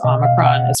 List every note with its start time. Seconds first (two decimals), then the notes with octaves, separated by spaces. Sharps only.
0.04 B2 D#5
0.25 F5
0.32 B2
0.46 F#5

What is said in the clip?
Omicron as